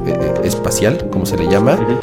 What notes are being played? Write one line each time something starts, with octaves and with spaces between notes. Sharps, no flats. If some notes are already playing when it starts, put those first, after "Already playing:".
Already playing: C3 F3 A#3 G4
D5
C5
A#4
A#2 G#3 G#4
A#4
C5
G2 D#3 G3
A#4
G4
A#2 G#3 G#4
G#4
A#4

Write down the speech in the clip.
eh, eh, espacial, como se le llama.